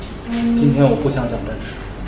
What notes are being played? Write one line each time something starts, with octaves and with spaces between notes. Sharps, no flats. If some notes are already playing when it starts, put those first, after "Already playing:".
A#3
D4